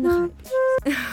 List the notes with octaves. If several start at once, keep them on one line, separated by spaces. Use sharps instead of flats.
F4
C5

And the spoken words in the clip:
на хайпе сейчас.